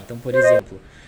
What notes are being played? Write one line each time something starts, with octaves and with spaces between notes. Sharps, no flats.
C5
D#5